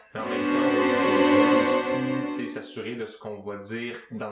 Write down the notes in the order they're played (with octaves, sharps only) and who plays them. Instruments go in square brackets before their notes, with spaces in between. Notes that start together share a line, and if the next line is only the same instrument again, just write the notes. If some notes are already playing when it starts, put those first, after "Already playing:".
[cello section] B3 C#4 D4 F#4 C5